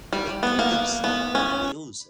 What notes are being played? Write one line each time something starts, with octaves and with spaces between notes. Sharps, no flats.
G3
B3
A#3
B3
C#4